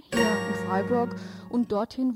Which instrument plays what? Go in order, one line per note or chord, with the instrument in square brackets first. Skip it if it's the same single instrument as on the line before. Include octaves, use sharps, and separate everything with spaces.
[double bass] G#2 F#3 [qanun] F3 G4 [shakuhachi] A#4 [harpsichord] C#5 A#5